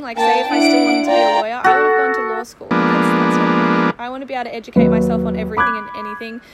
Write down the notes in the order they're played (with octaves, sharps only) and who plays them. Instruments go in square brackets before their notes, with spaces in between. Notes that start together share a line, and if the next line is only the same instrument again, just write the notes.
[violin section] A#3 G5 A5
D4 E4 F#5 D7
F4 D5 G5 A#5
[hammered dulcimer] F#4 A4
[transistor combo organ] F3 G#3 A#3 B3 D4
[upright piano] D#2 F#3 B4
B5 D6 F#6 G#6